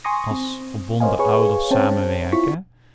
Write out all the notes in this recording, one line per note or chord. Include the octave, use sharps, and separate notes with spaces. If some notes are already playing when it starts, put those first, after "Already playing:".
G#5 C6 C#6 D#6 A#6
C4
A#4 C5 C#5 D#5 F5 G#5
G#4 B4 C#5 F5 G#5 C#6
C4 C#4 C5 C#5 G5 A5
E4 F4 C#6 B6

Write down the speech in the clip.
als verbonden ouders samenwerken,